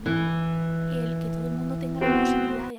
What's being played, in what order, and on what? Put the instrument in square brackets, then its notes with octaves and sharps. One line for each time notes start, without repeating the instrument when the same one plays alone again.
[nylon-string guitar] E3
[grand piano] B3 F#4 [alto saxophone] C4